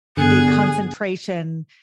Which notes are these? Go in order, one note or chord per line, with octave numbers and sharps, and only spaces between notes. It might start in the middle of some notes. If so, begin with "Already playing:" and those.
G2 D3 B3 G#4 F#6